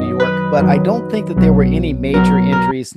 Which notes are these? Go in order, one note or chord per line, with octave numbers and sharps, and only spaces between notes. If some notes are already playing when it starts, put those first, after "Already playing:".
Already playing: F#2 D#3 F#3 D#5
B4
F#2 D#3 F#3
B1 B2 F#3
B1 B2 F#3 A#4
A#4